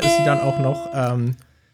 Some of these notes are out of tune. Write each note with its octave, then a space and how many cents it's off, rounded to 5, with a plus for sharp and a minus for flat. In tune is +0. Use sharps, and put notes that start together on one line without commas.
E4 +45